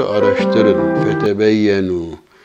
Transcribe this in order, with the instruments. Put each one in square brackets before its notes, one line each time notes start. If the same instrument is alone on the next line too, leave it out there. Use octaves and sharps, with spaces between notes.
[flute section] C5
[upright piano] C4 [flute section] B4
[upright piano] G3 [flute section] B4
[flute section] C5
[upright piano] C4
[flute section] G4
[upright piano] E3
D#3